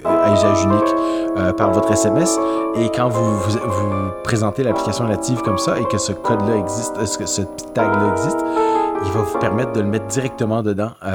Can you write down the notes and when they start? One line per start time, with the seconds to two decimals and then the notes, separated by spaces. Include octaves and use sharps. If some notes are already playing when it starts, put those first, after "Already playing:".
0.05 G#3 B3 E4 E5
0.33 D#5
0.43 D5
0.70 C5
0.82 C#5
1.59 F#3 A3 C#4 E4
2.26 D5
2.37 C#5
2.56 D5
2.76 D#5
2.94 F5
3.14 G#3 C4 F4 C5
3.26 C#5
3.39 C5
3.53 D5
3.61 C#5
3.70 C5
3.78 C#5
3.92 D5
4.69 G3 A#3 C#4 E4
5.37 D5
5.46 C#5
5.79 C#5
5.85 C5
6.24 G3 B3 D#4 B4
7.79 G#3 B3 E4 A#4
7.92 B4
8.05 A#4
8.56 A4
8.75 G#4
8.95 G4
9.15 G#4
9.34 A#3 C#4 F4 D5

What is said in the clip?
à, usage unique euh, par votre SMS. Et quand vous, vous, présentez l'application native comme ça et que ce code-là existe, ce, ce tag-là existe, il va vous permettre de le mettre directement dedans